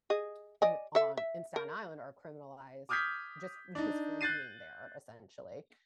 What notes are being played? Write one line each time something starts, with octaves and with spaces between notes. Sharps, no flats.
G#4 D#5
D5 D#5 G#5
A4 E5
E5
A#4
D6 D#6 F6 G6 G#6 B6
D4 D#4
F#6 G6 A6 C7 D#7